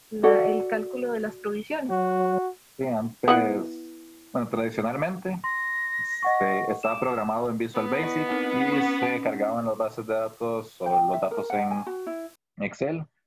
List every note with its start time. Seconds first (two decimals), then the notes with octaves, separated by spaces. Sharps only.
0.23 F#4 A4 D5 F#5
1.90 F#3 F#4
3.28 B3 E4 F#5
5.44 C6 A#6
6.23 D#5 F#5 C#6
6.83 D6 E7
7.74 B3
8.00 E4 D#5
8.29 C4 D#4 F#5
8.72 C#4
10.86 G5
11.13 E5
11.31 A#4
11.50 F#5
11.71 G#5
11.86 F#4
12.07 E4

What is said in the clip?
el cálculo de las provisiones. Sí, antes, bueno, tradicionalmente se, estaba programado en Visual Basic y se cargaban las bases de datos o los datos en Excel